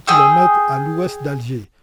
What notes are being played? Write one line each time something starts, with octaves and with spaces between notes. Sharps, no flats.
G#4 G5 E6